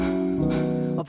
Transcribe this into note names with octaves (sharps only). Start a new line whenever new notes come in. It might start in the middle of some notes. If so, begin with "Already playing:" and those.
Already playing: F#3 C#4 E4
D#3 F#3 B3